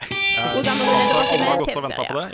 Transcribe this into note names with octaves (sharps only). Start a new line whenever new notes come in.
G4
G#3 A4
B4 G#5
C#5 D5
F3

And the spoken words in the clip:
God gamle Rune er tilbake med TV-serier.